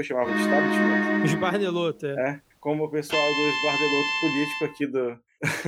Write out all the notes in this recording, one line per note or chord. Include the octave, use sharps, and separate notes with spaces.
G#3 D#4 F4 F#4
A5 C6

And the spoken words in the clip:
eu chamava de establishment? Esbardeloto, é. é. Como o pessoal do esbardeloto político aqui do,